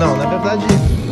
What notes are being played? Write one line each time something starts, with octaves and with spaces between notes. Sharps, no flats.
G#2 E4
A#3
G#2
D#3